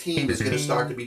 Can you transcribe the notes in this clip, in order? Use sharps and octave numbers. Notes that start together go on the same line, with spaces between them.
C#3
F2
G#2
D3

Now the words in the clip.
team is going to start to be